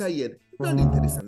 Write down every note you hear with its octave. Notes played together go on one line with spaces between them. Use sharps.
C#3
D2